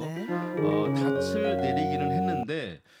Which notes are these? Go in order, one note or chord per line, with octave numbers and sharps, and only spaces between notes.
F4
F3 D#4
F4
D#3 G#4
G#4
C#3 G#4
C5
F#2 C#5
F#2 F5
F#5
F#5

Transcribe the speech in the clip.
네. 어, 닻을 내리기는 했는데